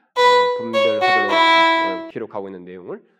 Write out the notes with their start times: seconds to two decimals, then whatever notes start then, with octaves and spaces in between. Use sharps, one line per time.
0.17 B4
0.74 C#5
1.02 F#4
1.29 E4